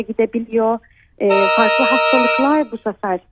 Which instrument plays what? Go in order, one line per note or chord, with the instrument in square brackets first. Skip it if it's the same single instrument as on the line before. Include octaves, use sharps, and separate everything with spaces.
[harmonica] A#4 D#5 E6